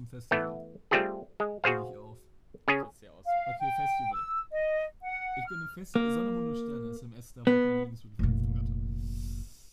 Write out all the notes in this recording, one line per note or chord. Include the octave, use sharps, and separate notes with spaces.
E3 A3 B3
G3 A3 C4 F4 G4 G#4
G#3
F#4 G#4 C5 F5
C#3 C#4 G#4
F5
G5
E6
D#5
F#5
F6
A#3
B3
F1 A#2